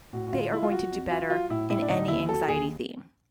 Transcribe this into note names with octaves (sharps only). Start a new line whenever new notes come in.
A2 F#4
F#4
D3 F4
G#3 E4
F4
F3 F#4
F2
F#3 F4
F#3 F4
A2 E4
A2 E4
D4
D3 D#4
D#2 E4
F#3 A4
D#2 G#4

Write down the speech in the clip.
they are going to do better in any anxiety theme.